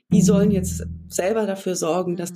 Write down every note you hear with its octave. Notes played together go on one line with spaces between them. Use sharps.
E1 E3 F#3
E1